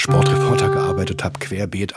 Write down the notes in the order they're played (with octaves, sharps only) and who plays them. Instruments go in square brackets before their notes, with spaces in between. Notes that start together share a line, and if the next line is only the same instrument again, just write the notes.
[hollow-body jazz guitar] C#3 [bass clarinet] G4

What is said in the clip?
Sportreporter gearbeitet, habe querbeet